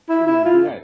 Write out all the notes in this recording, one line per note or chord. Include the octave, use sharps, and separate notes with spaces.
E4
E4
F4